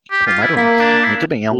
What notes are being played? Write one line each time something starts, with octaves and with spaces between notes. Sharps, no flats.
G4
F4
E4
A#3 E4
D4
E4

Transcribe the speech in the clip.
Pomaruna. Muito bem, é um uhum.